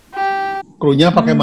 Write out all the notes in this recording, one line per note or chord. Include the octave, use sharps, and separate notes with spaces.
G4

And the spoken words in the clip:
Krunya pakai hmm.